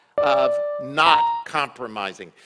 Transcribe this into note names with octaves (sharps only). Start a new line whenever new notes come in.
D5
A#5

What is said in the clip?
of not compromising.